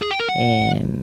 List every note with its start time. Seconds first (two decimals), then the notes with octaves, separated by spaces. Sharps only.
0.02 G#4
0.11 G5
0.20 A#4
0.29 F#5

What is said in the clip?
em,